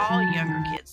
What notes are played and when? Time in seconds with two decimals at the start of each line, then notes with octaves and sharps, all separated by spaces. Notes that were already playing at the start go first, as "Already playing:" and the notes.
Already playing: A5
0.10 F#3
0.29 E3
0.48 D#3 A5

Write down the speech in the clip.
all younger kids.